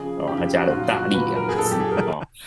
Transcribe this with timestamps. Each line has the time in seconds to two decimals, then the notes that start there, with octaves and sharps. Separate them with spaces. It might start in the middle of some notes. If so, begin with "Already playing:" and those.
Already playing: C#3 F3 G#4
0.27 F3 G4
0.30 C#3
0.38 G4
0.60 F#4
0.71 A#2 F#3 F4
0.92 F#4
1.14 A#2 F#3 B4
1.36 A#4
1.49 G#4
1.58 A#2 F#3 A4
1.72 G4
1.80 G#4
1.92 A#4